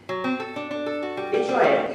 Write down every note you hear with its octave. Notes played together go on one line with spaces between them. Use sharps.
F#3
C4
A4
D4
D4
A4
F#4
G3
G3
G3
A3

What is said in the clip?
E cioè